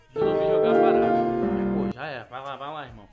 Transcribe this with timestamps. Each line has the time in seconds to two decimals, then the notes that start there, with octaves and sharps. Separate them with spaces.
0.16 A4
0.21 D#3 G4
0.48 A4
0.62 A#3
0.69 F4
0.75 G4
1.02 C3 F4
1.43 C2